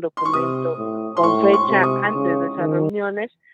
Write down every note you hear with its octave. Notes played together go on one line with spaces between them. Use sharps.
C6
C#6
C3 D#6
A2
C6
A2 C#6
C#6
C3
D#6
C#3
D#3